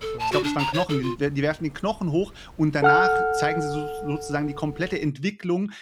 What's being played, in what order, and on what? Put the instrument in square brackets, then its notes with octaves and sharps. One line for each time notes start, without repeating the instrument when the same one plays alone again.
[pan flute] A4
A5
F#4
D4
A#5
C#5
A4
F4
[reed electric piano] A4 F#5 F6